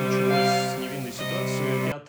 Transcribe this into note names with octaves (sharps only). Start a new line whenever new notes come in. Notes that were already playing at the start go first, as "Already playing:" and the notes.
Already playing: C3 G3
F5
C3 G3 D#5